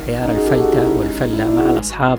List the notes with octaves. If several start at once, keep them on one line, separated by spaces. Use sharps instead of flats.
C#4 D#4
F#4 G#4
G4 A4
F#4 G#4
E4
C#4 D#4
D4 E4
D4 E4
F#4 G#4